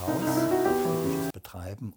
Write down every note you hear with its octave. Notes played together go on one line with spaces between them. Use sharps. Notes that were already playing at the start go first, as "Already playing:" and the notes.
C2 D#4
D#4
C2
E4
C2 F#4
E2 G4
E3
C#3